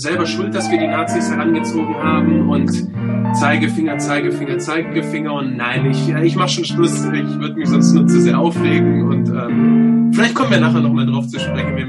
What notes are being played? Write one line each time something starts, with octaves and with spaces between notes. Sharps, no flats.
A2 A3 D#4
G5
F5
D#5
F5
A2 G3 A#3 D#4
A#4
A4
A#4
G2 F3 A#3 D4 C5
A#2 G3 A#3
D#5
A5
G5
D3 A3 D4 F5
G4
F4
D#4
F4
A4
A#4
D#3 A3 D4 A4
D3 A3 C4 D#4 G4
D3 A3 D4
G4
A4
G4
D#4
D3 F3 A#3
F4
A#2 F3 A3 D#4 F4
D#3 A#3 D#4 A4
G4
A4
A#4
C3 D#3 A#3 A4
F2 D#3 A3 D#4 C5
D5
C5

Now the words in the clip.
selber schuld, dass wir die Nazis herangezogen haben und Zeigefinger, Zeigefinger, Zeigefinger. Und nein, ich, ich mache schon Schluss. Ich würde mich sonst nur zu sehr aufregen und ähm, Vielleicht kommen wir nachher nochmal drauf zu sprechen, wenn